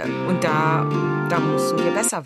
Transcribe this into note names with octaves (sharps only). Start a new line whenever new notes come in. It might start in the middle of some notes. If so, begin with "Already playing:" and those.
C3 G3 A#3 E4
D3 A3 D4 F4
G3 A#3 F4
G3 C4 G4
A#3 F4 A#4